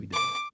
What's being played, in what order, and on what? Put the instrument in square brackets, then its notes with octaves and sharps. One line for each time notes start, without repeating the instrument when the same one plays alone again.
[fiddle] D6